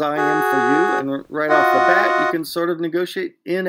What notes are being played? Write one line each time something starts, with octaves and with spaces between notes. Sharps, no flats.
F#4 G#4
F4 F#4 D#5 F#5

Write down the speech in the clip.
I am for you and right off the bat you can sort of negotiate in